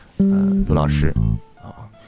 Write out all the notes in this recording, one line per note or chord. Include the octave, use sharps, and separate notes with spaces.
G3
D2
A1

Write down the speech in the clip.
呃，陆老师，啊，